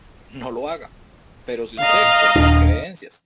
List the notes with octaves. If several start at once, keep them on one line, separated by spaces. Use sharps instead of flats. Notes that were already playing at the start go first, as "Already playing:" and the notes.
D#5 F5 A#5
D#1 D4